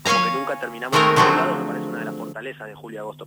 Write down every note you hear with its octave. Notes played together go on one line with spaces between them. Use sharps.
C#4 C#5 F5 G#5 A#5
D#3 G#3 A3 C4 C#4 A#4
D3 F3 F#3 G#3 A3 C4